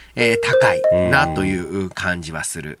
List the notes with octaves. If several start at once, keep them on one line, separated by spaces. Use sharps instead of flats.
A#4
C5
D#5
G5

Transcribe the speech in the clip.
えー、高いなという感じはする。